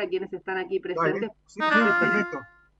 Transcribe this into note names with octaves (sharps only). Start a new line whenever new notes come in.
D#4
D4
F4